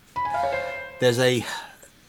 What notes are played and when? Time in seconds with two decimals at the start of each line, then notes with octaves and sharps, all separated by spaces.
0.16 B5
0.25 G#5
0.34 F5
0.43 C#5
0.52 C5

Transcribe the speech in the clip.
there's a